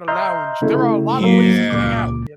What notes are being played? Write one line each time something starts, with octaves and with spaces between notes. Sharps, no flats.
D#5 E5 A#5 C6 F6 G6
C#3 A3 E4
F#3 A#3
C#2 A#2 D6